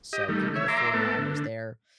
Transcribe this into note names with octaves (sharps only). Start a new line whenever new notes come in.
G4 D#5
D#3 G3 A3
C#5 E5
E5 A#5 C6 D6
A3 B3 A4
D3